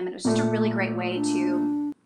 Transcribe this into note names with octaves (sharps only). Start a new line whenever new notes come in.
A#2 A3
D4